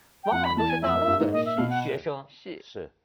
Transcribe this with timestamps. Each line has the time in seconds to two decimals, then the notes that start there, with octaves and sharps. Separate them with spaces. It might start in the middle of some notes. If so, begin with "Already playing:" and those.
0.24 G5
0.32 F2 F#5
0.44 B5
0.57 E2 A5
0.69 G#5
0.82 F2 E5
0.95 F#2
1.07 G2
1.20 G#2
1.32 A#2 D#5
1.45 E5
1.57 B2 F5
1.70 F#5